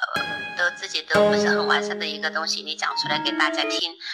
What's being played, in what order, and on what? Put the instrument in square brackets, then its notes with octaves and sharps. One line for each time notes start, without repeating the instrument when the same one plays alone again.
[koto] G#5
G#3
[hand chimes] A#5
D#4
E4
E5
A4